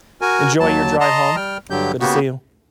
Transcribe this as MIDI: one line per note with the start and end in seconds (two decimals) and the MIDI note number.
0.21 0.53 66
0.21 0.53 70
0.21 0.53 80
0.60 0.96 39
0.60 0.96 54
0.60 0.96 81
1.00 1.36 75
1.00 1.36 81
1.00 1.36 82
1.00 1.36 84
1.36 1.58 55
1.36 1.58 79
1.36 1.58 89
1.70 1.92 43
1.70 1.92 50
1.70 1.92 54
1.70 1.92 67
1.70 1.92 91
2.00 2.19 49
2.00 2.19 58
2.00 2.19 59
2.00 2.19 66
2.00 2.19 67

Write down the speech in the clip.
Enjoy your drive home. Good to see you.